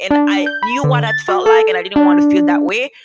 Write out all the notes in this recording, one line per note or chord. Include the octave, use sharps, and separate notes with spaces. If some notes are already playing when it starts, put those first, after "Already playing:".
D4
G6
B5
D3
A6
F#4
A4
D4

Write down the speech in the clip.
And I knew what that felt like, and I didn't want to feel that way.